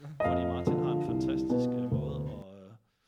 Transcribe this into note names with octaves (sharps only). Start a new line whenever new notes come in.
D#5
F2 F5
D3 F3
C2
B2 B3
D2